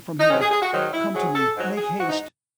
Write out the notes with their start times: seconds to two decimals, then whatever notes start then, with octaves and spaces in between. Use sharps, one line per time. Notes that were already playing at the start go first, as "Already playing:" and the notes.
0.20 D#4
0.31 G#2 D#3 F#3 C#4
0.41 G#4
0.51 G#4
0.61 F#4
0.72 G#2 D#3 F#3
0.93 E4
1.15 G#2 F#3 G#4
1.35 A4
1.56 G#2 F#3
1.77 G#4
1.99 G#2 E3 F#4
2.09 D#4